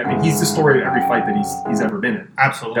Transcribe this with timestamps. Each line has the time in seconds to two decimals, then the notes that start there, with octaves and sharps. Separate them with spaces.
0.04 G1 G2 E3 G#3 F#5
0.85 F1 F2 C#3 F#3 G5
0.94 F#5
1.02 G5
1.65 C#3 E3 G#3